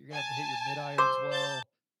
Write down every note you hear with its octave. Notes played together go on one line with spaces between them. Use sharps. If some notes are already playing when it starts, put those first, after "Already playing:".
G#5 A5
C5 D6 E6
A5 G6 A6